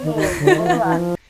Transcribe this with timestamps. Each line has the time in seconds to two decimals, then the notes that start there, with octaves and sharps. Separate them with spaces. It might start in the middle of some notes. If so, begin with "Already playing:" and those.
0.03 D#3
0.15 D#3
0.38 D3
0.50 D#3
0.59 F3
0.67 E3
0.83 E3
0.98 F3